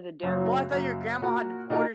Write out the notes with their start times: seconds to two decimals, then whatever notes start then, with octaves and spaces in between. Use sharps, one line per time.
0.22 F#2 C#3 F#3 A#3 F#4
0.71 F#2 C#3 A#3 F#4
1.21 A#2 A#3 F#4 A#4
1.70 A#2 A#3 D#4 F#4 A#4